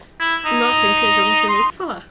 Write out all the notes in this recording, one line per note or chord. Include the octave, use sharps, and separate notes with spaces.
E4
D#4
C6